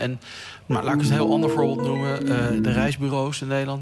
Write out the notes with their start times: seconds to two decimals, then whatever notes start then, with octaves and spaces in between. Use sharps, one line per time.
0.71 A4
0.88 D3
1.05 A2
1.20 E4
1.42 A#4
1.59 A#3
1.79 B4
1.96 B6
2.20 C#3
2.37 C#2
2.50 A2
2.70 C#2